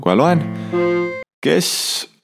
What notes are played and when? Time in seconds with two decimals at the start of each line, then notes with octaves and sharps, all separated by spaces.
0.23 A2 F3
0.72 F3 C5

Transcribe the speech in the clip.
kohe loen, kes